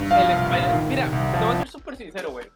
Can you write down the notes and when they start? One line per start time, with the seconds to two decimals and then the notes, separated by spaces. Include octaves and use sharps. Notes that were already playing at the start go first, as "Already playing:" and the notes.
Already playing: G2
0.11 F3 F5
0.31 C2
0.52 A#2
0.72 D#3
0.92 C3
1.13 C2
1.33 F3